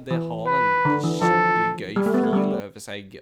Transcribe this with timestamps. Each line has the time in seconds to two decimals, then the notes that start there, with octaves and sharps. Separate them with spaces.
0.11 E3
0.47 B4
0.85 D3
1.04 E3
1.22 F3 A4
1.96 G3
2.06 A3
2.14 B3
2.23 A3
2.33 G3